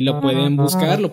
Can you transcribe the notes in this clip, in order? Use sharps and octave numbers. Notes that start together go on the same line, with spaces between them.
D3
C#4
E3
C#3
F#3
D3